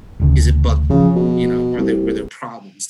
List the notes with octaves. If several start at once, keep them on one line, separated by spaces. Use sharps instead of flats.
E1 D2 C#3
C#3 F3
B2
C2